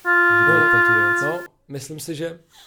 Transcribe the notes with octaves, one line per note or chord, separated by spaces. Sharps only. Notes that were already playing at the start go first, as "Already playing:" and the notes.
F4